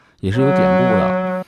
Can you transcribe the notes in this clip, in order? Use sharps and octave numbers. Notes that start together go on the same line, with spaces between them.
F#3